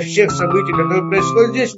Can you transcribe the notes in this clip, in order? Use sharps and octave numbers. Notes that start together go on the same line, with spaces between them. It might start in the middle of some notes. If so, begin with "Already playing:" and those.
Already playing: E3
C#3 E6
D#6
D6 E6
E3 C#6 D#6
C3 C6 D6